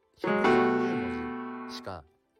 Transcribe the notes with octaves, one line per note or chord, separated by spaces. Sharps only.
F#3 G#3
B2 A3 F#4 G4